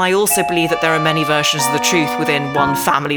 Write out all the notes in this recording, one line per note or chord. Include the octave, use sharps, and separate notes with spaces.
F5 G#5 E7
D5
B3 A#5
C2 C#4 F4 A#5 F6 G#6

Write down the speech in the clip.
I also believe that there are many versions of the truth within one family